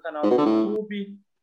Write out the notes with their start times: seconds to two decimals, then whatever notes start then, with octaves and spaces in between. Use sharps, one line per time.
0.23 G#2
0.31 B2
0.38 D3
0.46 A2